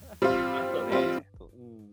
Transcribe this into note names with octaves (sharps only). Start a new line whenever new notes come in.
G3 C4 F4
G3 C4 F4